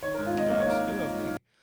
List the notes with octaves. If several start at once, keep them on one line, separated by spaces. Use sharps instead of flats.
D#3 C#5
G#2 A#4
F4
G#1 D#5
A#3 D#5
C#5
A#3 A#4